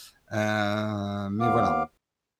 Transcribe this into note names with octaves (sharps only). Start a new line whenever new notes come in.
D#2 B3 F5 D6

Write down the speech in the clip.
Euh, mais voilà.